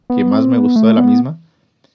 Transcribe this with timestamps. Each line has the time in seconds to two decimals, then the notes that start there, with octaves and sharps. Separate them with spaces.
0.10 B3
0.32 C4
0.54 B3
0.76 A3
0.97 B3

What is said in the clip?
que más me gustó de la misma.